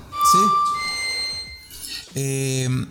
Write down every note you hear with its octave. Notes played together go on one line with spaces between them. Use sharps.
D6
C7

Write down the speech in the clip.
Sí. Eh,